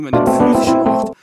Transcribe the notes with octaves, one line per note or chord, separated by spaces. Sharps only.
B2 A3 D4 F4
A3 C4
B3 D4
C4 E4
C4 E4
A3 C4